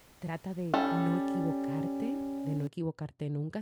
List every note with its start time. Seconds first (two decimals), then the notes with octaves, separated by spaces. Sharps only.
0.74 G3 C#4 A4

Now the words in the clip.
Trata de no equivocarte, de no equivocarte nunca.